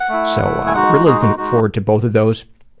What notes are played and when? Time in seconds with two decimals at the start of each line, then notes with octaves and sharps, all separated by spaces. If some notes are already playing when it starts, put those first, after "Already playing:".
Already playing: F#5
0.09 A3 E4
0.42 A3 E4
0.67 G#5
0.74 G#3 D#4 F#4 F#5
1.05 G#3 D#4 F#4 G#4
1.21 F#4
1.37 G#3 D#4 F#4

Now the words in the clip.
So uh, really looking forward to both of those.